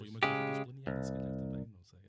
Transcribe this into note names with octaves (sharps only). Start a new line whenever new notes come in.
C#3 G#3 G4
C2